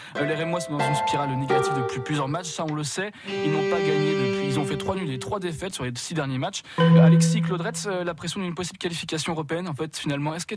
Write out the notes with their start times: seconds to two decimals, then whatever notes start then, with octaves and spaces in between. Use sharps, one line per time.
0.15 C5 E5
0.79 C5 E5 F5 A5
1.49 G4 A#4
3.25 G3 G4
6.78 E3 B4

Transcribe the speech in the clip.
Euh, Les Rémois sont dans une spirale négative depuis plusieurs matchs, ça on le sait. Ils n'ont pas gagné depuis, ils ont fait 3 nuls et 3 défaites sur les 6 derniers matchs. Euh, Alexis Claudretz, euh, la pression d'une possible qualification européenne, en fait finalement, est-ce qu'elle